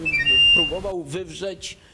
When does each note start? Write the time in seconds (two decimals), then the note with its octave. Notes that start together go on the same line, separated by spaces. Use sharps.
0.06 E7
0.12 D7
0.19 A#6
0.25 F7